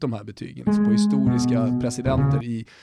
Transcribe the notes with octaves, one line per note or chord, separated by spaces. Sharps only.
G#3
B2
D#1
C#3